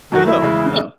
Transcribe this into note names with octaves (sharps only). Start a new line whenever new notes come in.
F#2 D#3 F#3 A3 F#4
E4
E2 C#3 G#3